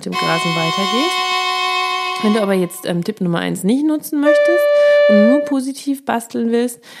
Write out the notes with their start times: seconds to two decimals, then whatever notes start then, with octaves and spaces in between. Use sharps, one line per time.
0.14 F#4 C6
4.26 D5